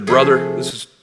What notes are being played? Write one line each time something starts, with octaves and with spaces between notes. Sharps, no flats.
C3 F3 A3 G#4